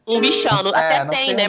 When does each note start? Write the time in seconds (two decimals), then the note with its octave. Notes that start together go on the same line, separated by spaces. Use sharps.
0.12 A#4
0.15 G#4
0.18 D4
0.20 B3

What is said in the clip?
Um bichano, é, até tem, tem, né?